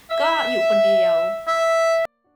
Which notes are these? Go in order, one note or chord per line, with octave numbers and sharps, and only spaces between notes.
E5
E5